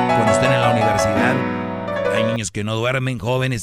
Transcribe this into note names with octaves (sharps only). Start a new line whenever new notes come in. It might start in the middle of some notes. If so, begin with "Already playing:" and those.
Already playing: B2 F#3 B3 F#5 A5
E5 G#5
C#5 E5
C#5 E5
D5 F#5
E5 G#5
C#5 E5
G#2 F#3 B3
D5
C#5
B4 D5
C#5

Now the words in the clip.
Cuando estén en la universidad hay niños que no duermen, jóvenes.